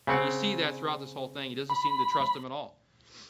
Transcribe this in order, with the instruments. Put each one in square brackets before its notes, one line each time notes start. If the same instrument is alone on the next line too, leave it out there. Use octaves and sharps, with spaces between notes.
[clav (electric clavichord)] C#3 C4 F#5
[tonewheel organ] B5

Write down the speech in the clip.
And you see that throughout this whole thing. He doesn't seem to trust them at all